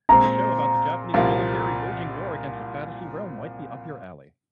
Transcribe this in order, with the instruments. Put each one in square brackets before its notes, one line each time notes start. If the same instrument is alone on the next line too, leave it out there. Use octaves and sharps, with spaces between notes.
[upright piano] A#2 G#3 C4 [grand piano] A#5
[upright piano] C2 A#2 F3 A#3 F4